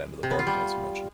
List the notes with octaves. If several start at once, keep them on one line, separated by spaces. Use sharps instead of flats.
C3
B3
F4
G3